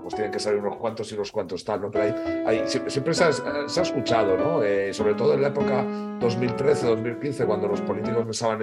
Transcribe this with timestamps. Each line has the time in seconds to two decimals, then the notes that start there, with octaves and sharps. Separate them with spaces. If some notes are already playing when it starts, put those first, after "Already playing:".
Already playing: E4 E5
0.13 F#4 F#5
1.95 E4 E5
2.25 E4 E5
2.47 D5
2.56 C#4 C#5
3.17 B3 B4
3.48 D4 D5
3.78 E4 E5
4.08 E4 E5
4.19 B4
4.29 C#5
4.39 D4 D5
4.99 G#3 G#4
5.60 G#3 G#4
6.21 F#3 F#4
6.46 A4
6.58 G#4
6.70 F#4
6.81 E4
7.42 F#3 F#4
7.73 G#3 G#4
8.04 A3 A4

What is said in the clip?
Pues tienen que salir unos cuantos y unos cuantos tal, ¿no? Pero hay, hay siempre, se, ha, escuchado, ¿no? Eh, sobre todo en la época 2013, 2015, cuando los políticos pensaban...